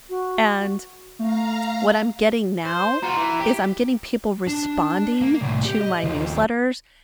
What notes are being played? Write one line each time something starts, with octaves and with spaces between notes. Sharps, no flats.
F#4
A3 F5 A#5
C5
F4 F#4 A#5
E3
G4
D4
A#3
C2 A2
G4
D#5
D#2 F3